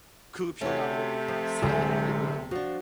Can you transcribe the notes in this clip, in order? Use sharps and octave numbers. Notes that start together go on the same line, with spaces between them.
C3 A3 C#4 F#4
F3
D1 D2 G#3 C4 G#4
F3 D4 F#4